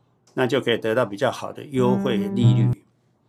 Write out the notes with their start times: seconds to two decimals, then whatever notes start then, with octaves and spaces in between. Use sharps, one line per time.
1.78 G3
2.41 B2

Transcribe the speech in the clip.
那就可以得到比较好的优惠利率